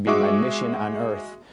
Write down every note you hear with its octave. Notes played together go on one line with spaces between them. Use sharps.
G#3 F#4 G#4 E5 C#6 D6